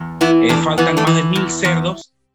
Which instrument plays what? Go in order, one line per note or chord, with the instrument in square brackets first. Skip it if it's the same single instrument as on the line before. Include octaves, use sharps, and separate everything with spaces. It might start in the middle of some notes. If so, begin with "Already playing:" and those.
Already playing: [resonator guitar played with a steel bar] E2
E3 B3 E4
E2 A3 D4
E3 B3
A3 D4
E3
E2
E2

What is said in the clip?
Eh, faltan más de mil cerdos.